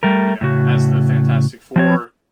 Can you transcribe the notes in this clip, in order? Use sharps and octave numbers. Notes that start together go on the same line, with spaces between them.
G3 A3 A#4
A2 C#3 F#4
F3 C4 C#5